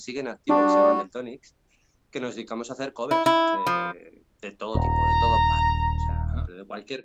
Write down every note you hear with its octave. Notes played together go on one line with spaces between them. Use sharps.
G3 D4 F#4
E4
E4
F3
D#1 A#5